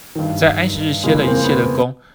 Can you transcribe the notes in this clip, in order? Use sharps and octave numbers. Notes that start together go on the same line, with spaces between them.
G2 D#3
F2 C#3 E3 G#3 A#3
A#3 C4
B3
A#3 C4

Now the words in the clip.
在安息日歇了一切的工，